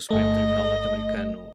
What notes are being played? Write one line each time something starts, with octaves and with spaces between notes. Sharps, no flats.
G1 A3 D#5